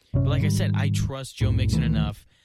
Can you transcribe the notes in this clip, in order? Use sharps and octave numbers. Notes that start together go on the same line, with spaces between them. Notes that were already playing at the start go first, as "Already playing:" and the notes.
A1 F#2 C3 C#4
G#2 D#3 G3
C2 F#2 A2
C#2 D#3 E3 A3